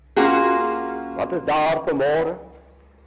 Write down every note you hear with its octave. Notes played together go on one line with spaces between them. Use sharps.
A#3 C#4 F4 F#4 G#4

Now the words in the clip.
Wat is daar vanmôre